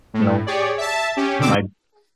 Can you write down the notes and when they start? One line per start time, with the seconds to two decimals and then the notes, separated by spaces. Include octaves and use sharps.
0.14 A2
0.46 G4 G#4 C#5 D5
0.78 E5 A5
1.17 C#4 G4
1.39 B2 D3 C4 D6 E6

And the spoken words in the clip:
you know my